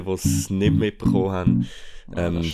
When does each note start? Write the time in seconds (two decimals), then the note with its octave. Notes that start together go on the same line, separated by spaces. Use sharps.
0.24 F#2 D#3 G#3 C#4
0.65 F#2 D#3 G#3 C#4
1.05 B2 F#3 A#3 C#4
1.46 B2 F#3 A#3 C#4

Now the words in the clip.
die es nicht mitbekommen haben, ähm,